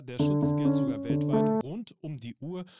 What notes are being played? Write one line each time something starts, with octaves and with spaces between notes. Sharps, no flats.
D3
D3
C#4
C#4
D3
A3